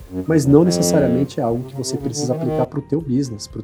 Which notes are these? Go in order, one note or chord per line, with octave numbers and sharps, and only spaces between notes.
F#2
F2
E2
F2
B2
C3
C#3
C3
D3
C#3
D3
D#3
E3
D#3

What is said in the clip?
Mas não necessariamente é algo que você precisa aplicar para o teu business, para o